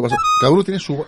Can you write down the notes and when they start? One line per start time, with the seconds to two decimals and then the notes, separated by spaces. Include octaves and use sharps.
0.11 G#5
0.17 E6
0.23 D#6